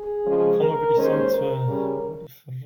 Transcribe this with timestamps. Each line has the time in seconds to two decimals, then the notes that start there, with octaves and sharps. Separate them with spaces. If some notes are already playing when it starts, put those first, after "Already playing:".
Already playing: G#4
0.26 C#3 F3 G#3 C#4
0.61 A#4
0.96 D#2 D#3 G#3 C#4 C5
1.31 A#4
1.66 C#3 G3 C#4